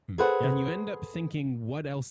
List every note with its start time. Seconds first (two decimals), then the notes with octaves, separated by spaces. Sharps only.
0.18 G#4 A4 B4 C5 F#5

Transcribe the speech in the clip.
Hmm, yeah. And you end up thinking, what else